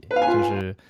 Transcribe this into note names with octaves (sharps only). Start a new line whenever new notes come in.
B4
F5
G#5
F4